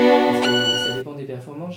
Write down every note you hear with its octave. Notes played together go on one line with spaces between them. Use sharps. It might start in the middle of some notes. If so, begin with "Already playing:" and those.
Already playing: B3 D4 F#4
F#6